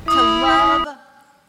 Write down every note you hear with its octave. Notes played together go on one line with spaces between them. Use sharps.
E4 D#6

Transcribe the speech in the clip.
to love